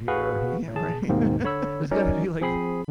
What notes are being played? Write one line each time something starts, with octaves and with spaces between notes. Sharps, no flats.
F#4 G#4 B4 F5 F#5 C#6
G#4 A5
D#2 G#2 B2 D#3 A#3 C4
D3 C#5 B5 E6
F#3 C#4 D#4 A#4 D5
F3 C4 G#4 B5 D#6 C7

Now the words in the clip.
here or hate yeah, mail. right. There's got to be like,